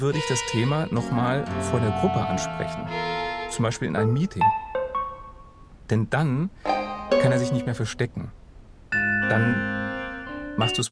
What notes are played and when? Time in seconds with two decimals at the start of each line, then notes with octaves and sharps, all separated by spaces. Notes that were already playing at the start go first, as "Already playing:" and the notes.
0.12 A#4 B4
0.96 F#3 A#3 C#4
1.46 F#2 C3 A3
1.85 F#5
2.37 E2 F5
2.88 F4 A4 A#4
3.98 A4
4.41 A5
4.75 C5
4.95 C#6
6.65 G#3 C5 D#5 G5
7.11 B3 C#5
8.92 G#2 G#3 F4 F#6 A6 E7
9.22 A#3 C4
10.27 D4 C5
10.61 F#4 F7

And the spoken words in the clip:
würde ich das Thema nochmal vor der Gruppe ansprechen. Zum Beispiel in einem Meeting. Denn dann kann er sich nicht mehr verstecken. Dann machst du es